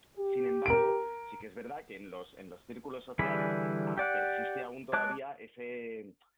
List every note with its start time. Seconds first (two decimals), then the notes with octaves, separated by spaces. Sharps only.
0.18 G4
0.66 A#4 D7
3.19 D3 E3 G3 G#4 B5
3.98 G4 D5 F#5
4.93 G#3 C#5 A5 D6 F#6